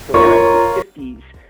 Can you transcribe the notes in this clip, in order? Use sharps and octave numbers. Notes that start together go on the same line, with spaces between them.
F4 A#4 C#5 A#5 C#6